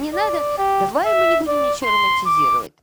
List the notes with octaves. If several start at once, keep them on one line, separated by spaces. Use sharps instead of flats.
D5
G4
E5
D5
C6
D6